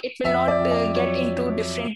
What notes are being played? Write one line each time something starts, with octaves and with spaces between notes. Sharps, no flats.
F2 E5
D5
F2
D5
F#3 C#5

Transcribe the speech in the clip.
it will not uh, get into different